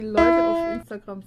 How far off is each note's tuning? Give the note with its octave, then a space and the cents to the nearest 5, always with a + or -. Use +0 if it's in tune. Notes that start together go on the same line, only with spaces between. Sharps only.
E4 +25